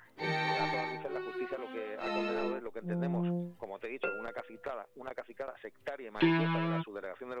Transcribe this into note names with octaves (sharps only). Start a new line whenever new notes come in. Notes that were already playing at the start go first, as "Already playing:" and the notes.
D#3 G4 G5 A5 A#6 C#7
F#4
C4
G#3 F4 A4 D#5 E6
F3
B4
E3 E4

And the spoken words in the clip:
Eh, a todas luces la justicia lo que ha condenado es lo que entendemos, como te he dicho, una cacicada, una cacicada sectaria y maliciosa de la subdelegación del